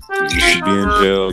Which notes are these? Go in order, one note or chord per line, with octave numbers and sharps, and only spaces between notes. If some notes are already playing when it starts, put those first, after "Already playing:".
G4
F4
D#4
G#3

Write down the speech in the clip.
You should be in jail.